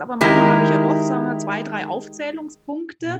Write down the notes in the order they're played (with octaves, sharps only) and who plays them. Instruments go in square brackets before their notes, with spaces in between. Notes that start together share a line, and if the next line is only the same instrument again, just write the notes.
[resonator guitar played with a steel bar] D#3 G#3 E4 G4 A#4